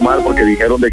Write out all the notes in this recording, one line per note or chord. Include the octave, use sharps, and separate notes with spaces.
F4
F#4
F4
C#4
G#4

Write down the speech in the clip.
mal porque dijeron de